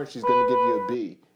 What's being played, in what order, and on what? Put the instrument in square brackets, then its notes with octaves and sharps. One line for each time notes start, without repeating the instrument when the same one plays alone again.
[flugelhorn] B4 [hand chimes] B5